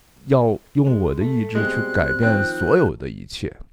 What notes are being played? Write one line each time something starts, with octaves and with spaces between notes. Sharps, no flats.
G#3
A3
B2 G3 G#3 C4 F#6
D#3 F3 C4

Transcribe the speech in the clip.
要用我的意志去改变所有的一切。